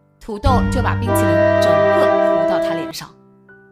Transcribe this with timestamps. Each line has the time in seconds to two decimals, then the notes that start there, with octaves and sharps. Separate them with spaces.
0.45 G2 A#4
1.07 E4 G4 D#5